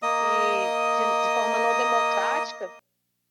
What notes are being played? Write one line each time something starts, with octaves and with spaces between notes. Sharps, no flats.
A#3 D#5 D#6